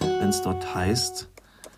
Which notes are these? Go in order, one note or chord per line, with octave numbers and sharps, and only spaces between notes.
F#4 F#5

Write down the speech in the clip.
wenn es dort heißt,